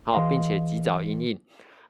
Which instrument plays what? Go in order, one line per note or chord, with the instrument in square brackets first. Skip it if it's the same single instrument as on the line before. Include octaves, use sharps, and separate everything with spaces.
[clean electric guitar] E3 G#4 C5 D#5 F5 C6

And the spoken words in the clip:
好，并且及早应应。